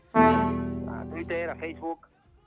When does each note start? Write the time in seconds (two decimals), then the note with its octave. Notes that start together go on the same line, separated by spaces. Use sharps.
0.15 E2 B2 G3 A3